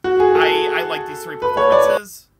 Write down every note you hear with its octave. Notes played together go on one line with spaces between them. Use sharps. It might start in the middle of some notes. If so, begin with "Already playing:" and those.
F#4
G#4
A4
B4
C#5
D5